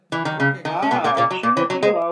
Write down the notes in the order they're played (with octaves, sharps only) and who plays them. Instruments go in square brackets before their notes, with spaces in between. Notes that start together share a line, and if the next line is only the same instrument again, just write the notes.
[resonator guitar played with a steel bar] E3
D#3
C#3
D#3
C#4
B2 B3
A#2 A#3
A#2 A#3
F#3
A#2
E3
F#3
G#3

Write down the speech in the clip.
Naquela pegada. Ah, o time é aquele lá.